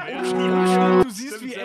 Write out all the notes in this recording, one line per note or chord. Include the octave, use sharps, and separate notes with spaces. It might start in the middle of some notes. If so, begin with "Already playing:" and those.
F#3 B3 F#4